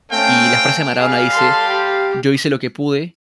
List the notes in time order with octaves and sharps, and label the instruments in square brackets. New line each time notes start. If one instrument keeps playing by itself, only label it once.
[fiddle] A3 C#4 [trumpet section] C4 F5 G5
[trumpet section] G3 F5 [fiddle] G#4
[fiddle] A4 C6
G4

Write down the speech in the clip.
Y la frase de Maradona dice, yo hice lo que pude,